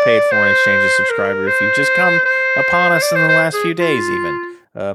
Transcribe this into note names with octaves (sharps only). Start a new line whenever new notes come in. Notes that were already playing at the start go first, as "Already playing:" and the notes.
Already playing: D5
C5
A#4
C5
C5
D5
C5
C5
G#4
F4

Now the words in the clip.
paid foreign exchanges subscriber, if you've just come upon us in the last few days, even uh,